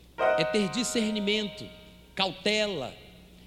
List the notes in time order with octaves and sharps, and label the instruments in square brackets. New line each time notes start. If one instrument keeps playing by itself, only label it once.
[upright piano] A#4 C5 D#5 F#5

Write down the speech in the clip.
é ter discernimento, cautela,